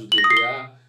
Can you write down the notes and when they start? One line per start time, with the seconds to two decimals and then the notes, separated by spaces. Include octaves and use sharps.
0.12 F#7
0.18 A#6
0.24 D#6
0.30 C7
0.37 G7